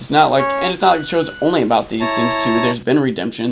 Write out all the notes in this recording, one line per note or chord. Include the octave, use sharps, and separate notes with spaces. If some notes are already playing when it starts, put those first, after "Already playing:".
C#4 C#5
F#6
E4 C#5 A5 A#5